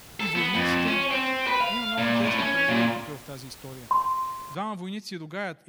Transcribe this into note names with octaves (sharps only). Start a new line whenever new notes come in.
A4
B3
F2
C#4
C4
B4
F5
A#2
A2
C#4
A#2
C6